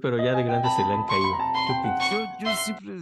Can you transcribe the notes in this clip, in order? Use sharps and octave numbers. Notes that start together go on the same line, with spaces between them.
D#5
G#5
G5
A5 B5
A5
B5
C6 C#6
B5
A#5
A5
B5 C6
G5
F#5
C#6
E5 C6